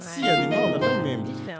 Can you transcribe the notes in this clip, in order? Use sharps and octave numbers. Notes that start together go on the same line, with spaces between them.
D#3 G#3 F5
F3 A#3
D#3 G#3 D#5
C3 F3
G#2 C3 C5
A#2